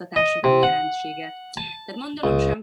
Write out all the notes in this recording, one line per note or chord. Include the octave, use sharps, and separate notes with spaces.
D#5
C3
F#5
A5
C#2